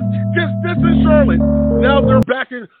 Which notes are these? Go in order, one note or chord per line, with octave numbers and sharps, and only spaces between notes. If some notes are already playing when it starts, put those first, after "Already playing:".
Already playing: A2 G3 A#3 E5
D2 D3 A3 C4
D5
A#4
A#2 F3 A3 C5